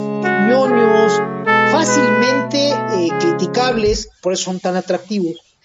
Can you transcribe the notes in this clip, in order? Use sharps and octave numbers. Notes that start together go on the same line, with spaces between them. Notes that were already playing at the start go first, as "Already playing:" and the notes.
Already playing: C#3 G#3
F#4
C#3 F#3 A3 G#4
B2 G#3 A4
B4
B2 A3
A4
C#3 F3 G#3 G#4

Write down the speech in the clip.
eh, ñoños, fácilmente eh, criticables, por eso son tan atractivos,